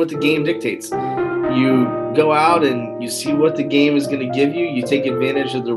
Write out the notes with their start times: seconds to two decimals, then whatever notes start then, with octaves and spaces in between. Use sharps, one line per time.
0.13 A2 F3 A4
0.20 A#4
0.28 A4
0.91 C3 G3 G4
1.17 F4
1.43 D#4
1.70 A#2 G3 D#4
2.47 A#2 G3 D#4
3.25 A2 F3 D#4
3.78 D5
4.04 A#2 G3 D#5
4.29 F5
4.56 D5
4.81 A#2 F3 C5
5.09 A4
5.34 G4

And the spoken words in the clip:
what the game dictates. You go out and you see what the game is going to give you. You take advantage of their